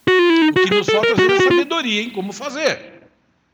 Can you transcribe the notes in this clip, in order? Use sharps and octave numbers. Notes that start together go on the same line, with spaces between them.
F#4
F4
E4
D#4
F#4
G#4
A4
A#4
F#4
G4
F#4
F4